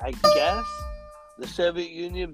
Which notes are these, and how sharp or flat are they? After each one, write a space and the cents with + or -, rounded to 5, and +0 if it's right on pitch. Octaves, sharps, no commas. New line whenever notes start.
D5 +35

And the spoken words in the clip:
I guess the Soviet Union